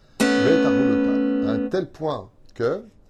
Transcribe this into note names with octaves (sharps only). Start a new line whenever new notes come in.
A3 B3 C#4